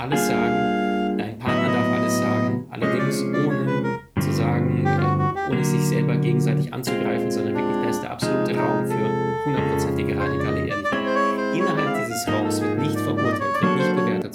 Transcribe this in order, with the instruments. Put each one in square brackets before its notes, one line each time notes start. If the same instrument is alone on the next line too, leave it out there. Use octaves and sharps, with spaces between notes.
[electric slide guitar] G3 A#3 D4 F4 G#4 [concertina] F5
[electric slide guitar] A2 F#3 B3 E4 [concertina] D#5
[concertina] E5
D#5
[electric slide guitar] C3 F3 G#3 C#4 [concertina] D#5
[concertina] D5
D5
C#5
B4
A#4
[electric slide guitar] G2 D3 F3 A3 C4
[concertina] G4
F4
F#4
F#4
G4
[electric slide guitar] D3 F#3 A#3
G#3 C4 F4
[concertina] D4
[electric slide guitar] C3 F3 G#3 [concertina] D#4
[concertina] D#4
A4
[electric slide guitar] F2 C#3 F3 G#3
[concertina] C5
C#5
D5
D#5
D5
D5
[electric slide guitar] G#3 C4 E4 [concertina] C#5
[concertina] C5
C#5
C5
C#5
D5
F5
E5
F5
[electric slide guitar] G#2 F3 A#3 D#4 [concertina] D#5
[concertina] A4
G#4
A4
D5
D5
D#5
D5
C#5
D5
[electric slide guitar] F#3 A#3 D4 F#4 A4 [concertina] C#5
[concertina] C5
C#5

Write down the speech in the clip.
alles sagen, dein Partner darf alles sagen, allerdings ohne zu sagen, äh, ohne sich selber gegenseitig anzugreifen, sondern wirklich, da ist der absolute Raum für hundertprozentige radikale Ehrlichkeit. Innerhalb dieses Raums wird nicht verurteilt, wird nicht bewertet,